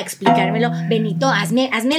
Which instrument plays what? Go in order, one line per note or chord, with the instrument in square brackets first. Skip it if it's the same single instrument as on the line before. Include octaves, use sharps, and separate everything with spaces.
[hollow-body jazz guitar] E3 B3 F5 A#5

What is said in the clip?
explicármelo. Benito, hazme, hazme